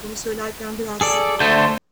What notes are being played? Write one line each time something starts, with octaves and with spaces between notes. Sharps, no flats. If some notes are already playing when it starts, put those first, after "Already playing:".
G#4 A4 D5
D3 A3 C5 G6